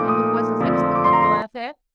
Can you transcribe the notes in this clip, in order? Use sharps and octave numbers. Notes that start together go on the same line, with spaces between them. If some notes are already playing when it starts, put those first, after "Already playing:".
Already playing: A#2 F3 A3 D#4 D6
D#6
F2 D3 F3 A3 C4
D6
C6
A#5
C6